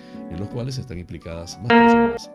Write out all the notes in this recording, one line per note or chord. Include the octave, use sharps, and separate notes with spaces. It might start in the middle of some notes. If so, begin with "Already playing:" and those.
A#3